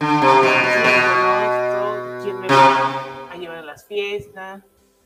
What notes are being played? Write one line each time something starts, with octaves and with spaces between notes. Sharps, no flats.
D3
C3
B2
B2
B2
C3